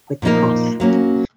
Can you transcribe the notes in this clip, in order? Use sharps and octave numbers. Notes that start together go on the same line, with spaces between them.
A#2 F3 A#3 D#4 A#4
F#3 A#3 C#4